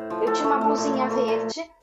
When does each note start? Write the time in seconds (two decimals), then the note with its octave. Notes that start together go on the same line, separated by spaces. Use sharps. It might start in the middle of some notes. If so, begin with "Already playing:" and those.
Already playing: A2 C5
0.10 F3
0.27 A2 A4
0.44 A3
0.61 A3
0.78 A#2
0.94 F3
1.11 A3
1.28 A#2